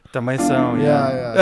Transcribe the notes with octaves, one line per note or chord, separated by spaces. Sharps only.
E1 D4 F4